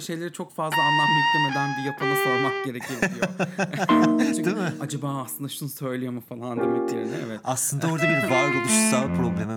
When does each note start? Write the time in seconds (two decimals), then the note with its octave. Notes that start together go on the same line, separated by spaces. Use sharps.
0.72 A#5
1.51 G#5
2.00 G4
3.89 A#3 D#4 E5 C6
6.56 A#3 C#4 F4 G4
7.99 E5
8.31 F4
8.68 A3
9.05 F2